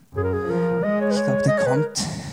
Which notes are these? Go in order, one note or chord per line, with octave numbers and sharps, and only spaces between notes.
F#2 G#4
A#4
G#4
F3 A#4
G#3 D#5
C#5
B4
C#5
D#5
C#5
B4
A#4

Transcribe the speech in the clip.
Ich glaube, der kommt